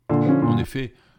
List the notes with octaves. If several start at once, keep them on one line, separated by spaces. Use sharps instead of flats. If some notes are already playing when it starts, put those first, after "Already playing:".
A#2 D3
F3 C#4
A#2